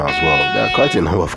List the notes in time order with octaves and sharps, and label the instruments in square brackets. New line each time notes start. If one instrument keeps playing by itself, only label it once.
[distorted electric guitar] F#4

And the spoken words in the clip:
as well. There are quite a number of